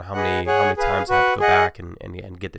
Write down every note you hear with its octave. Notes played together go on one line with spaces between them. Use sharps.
G#4 B4 D#5 F#5
G#4 C#5 F#5
G#4 B4 F5
F#4 B4 F#5
G#4 D#5 F#5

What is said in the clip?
How many how many times I have to go back and, and, and get the